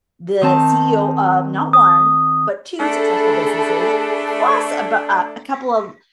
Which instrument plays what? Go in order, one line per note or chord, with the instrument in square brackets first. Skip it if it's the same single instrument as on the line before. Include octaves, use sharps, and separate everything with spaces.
[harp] D#3 C4 A5
[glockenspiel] D#6
[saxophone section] A3 D4 [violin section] G#4 A4 B5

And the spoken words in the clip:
the CEO of not one but two successful businesses plus a, a, a couple of